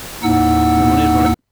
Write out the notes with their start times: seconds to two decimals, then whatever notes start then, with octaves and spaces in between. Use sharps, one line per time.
0.23 D#2 A2 D#4 F#5 E6